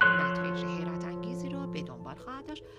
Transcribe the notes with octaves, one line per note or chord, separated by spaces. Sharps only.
F3 A4 C#5 C6 F#6